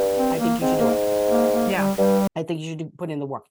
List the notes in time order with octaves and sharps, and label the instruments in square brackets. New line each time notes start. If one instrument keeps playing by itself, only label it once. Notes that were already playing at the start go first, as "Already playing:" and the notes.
Already playing: [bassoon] G2
[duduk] C4
A#3
[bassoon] G#2 [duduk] C4
[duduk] A#3
A#3
A#3
G3
[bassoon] G2 [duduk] G3